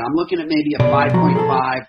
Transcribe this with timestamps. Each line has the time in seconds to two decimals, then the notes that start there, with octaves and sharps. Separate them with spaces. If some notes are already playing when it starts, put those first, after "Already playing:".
0.80 B2 G#4 D5
1.14 F3 F#4 A#5
1.35 G#4 A4 A5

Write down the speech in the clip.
I'm looking at maybe a 5.5